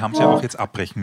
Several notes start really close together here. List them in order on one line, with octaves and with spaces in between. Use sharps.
D#4 A3 D3 G3 B3